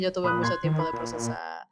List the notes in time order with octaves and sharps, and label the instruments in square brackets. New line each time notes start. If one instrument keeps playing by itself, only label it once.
[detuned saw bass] A#2 [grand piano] B5 D#6 F#6
[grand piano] C6 G#6
[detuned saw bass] D#3
[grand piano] B5
[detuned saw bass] A#2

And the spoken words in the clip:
yo tuve mucho tiempo de procesar.